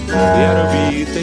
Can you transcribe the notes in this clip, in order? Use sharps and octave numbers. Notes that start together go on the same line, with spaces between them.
F#2 A#4 F#6 G#6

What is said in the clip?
jarový